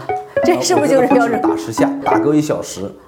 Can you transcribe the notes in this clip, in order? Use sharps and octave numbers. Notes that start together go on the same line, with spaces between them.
G#4 F#5
C#5
B3 E5
G#4 G#5
F#5
C#4 G#5
F#5
E4 G#4
C#4 B5
F#5
E4 G#4 E5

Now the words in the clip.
这是不是就是标准？打十下，打够一小时。